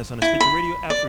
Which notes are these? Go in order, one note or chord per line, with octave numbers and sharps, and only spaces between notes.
E4
B5
D5